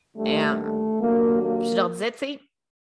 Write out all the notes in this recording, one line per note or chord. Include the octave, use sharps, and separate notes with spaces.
D#2 D3 G3 A3
A3
D#2 D3 F#3 A#3
A#3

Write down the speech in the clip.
Euh, je leur disais, tu sais,